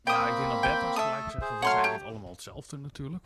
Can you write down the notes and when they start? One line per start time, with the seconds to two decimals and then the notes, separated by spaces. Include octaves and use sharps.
0.07 A#3 C4 G5 B5 D#6
0.63 G5
0.96 A3 A4 E5 D#6
1.41 G#4 C5
1.62 F#3 A3 C#5 F#5 C6 F6
1.84 G4